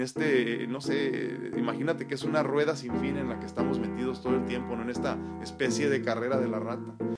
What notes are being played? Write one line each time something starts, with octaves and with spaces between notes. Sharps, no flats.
C#3 E3 A#3
C#3 E3 A#3
C#3 E3 A#3
C#3 E3 A#3
E2 E3 G3
E2 E3 G3
E2 E3 G3
E2 E3 G3
A2 F3 A#3
A2 F3 A#3
A2 F3 A#3